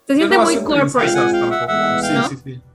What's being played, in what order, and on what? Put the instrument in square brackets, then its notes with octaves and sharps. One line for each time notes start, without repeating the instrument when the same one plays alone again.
[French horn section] A3 D4 G4 A#4 C#5
[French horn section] G#3 C4 F4 [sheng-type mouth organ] F5 G5
[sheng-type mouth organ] F#5 G#5
F5 G5
E5 F#5
[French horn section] A2 E3 G#3 B3 E4 [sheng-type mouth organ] E5 F#5
[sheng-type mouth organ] F5 G5